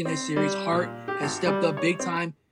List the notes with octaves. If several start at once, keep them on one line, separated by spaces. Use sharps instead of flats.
C4
G3
A#2
G4
G#1
G3
C#5
C4